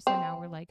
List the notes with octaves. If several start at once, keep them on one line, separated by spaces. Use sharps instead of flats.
C4